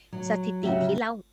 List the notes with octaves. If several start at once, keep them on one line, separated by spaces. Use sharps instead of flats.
F#3
C#3 F#3 F#4 G4 E5